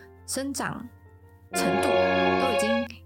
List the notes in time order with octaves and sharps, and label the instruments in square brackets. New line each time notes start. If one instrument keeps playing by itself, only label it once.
[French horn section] F#2 [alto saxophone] F4 [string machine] C#5 G#5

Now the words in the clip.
生长程度。都已经